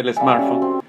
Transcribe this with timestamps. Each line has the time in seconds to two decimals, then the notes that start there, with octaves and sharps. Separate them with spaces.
0.17 G3 A4 E5 F5 G#5
0.39 C#4 F#4
0.62 C4